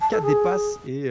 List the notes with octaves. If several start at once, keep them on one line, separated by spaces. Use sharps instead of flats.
A5
A4
G#4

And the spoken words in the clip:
qu'à des passes et